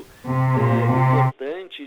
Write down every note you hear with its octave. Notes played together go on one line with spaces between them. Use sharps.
C3
A#2
C3